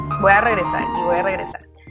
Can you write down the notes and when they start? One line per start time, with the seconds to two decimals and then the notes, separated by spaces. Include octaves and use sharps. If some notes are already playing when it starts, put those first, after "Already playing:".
Already playing: D2 D4 C6
0.11 D#6
0.20 A3
0.30 D6
0.45 D6
0.49 D#3 C6
0.65 A#5
0.80 A#3 A#5
0.95 A5
1.08 F4 G5